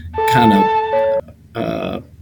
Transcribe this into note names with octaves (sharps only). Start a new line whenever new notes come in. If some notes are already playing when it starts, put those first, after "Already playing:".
A4 A5
A4
C#5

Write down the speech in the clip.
kind of, uh,